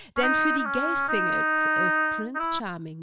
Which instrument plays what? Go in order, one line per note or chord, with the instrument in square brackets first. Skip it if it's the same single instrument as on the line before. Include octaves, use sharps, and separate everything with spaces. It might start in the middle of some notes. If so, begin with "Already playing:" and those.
[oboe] C#4
D#4
D#4
C#4
D#4
D#4
E4